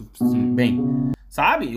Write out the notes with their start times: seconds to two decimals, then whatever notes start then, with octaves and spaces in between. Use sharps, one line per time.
0.21 B2
0.78 C#3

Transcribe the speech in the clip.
Sim, bem. Sabe?